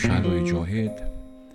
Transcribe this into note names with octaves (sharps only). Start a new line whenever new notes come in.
A#2
B2
G#2
F3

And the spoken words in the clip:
شهلای جاهد